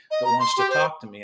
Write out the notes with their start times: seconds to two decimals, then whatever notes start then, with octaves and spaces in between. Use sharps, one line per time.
0.10 D#5
0.24 A#5
0.39 C6
0.57 G4
0.70 C5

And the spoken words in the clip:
that wants to talk to me.